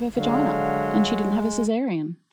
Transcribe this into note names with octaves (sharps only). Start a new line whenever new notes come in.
D3 F#3 G#3 F5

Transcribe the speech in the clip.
her vagina and she didn't have a cesarean.